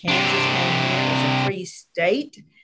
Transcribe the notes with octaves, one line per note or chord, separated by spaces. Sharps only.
C3 D4